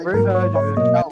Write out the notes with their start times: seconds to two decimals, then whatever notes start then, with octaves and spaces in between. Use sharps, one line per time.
0.14 G#2 F#3 A#3 A#4
0.35 C#5
0.55 C#5
0.77 B2 F#3 A#3 D#5